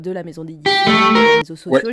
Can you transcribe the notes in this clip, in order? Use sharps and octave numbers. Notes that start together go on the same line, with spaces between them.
G4
A3
A#4